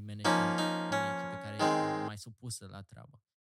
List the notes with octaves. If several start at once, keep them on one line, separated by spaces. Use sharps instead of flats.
F3 A#3 C#4 D#4
D#4
C#4
D#3 G#3 C4